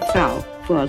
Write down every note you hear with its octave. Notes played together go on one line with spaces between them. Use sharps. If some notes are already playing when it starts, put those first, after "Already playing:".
F5
E5
C5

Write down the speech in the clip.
Frau vor